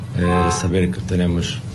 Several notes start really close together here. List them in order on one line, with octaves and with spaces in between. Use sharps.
C5 F#4 G#4 A4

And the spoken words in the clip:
eh, saber que tenemos